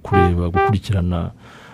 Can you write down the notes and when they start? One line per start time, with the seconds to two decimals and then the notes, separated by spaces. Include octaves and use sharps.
0.13 G4
0.56 G4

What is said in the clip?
Kureba gukurikirana